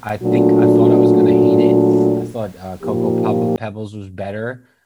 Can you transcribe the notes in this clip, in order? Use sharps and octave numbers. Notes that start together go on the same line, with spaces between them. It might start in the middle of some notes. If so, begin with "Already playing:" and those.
A#2 F#3 A3 D4 F#4
A#2 F3 A#3 D#4 G4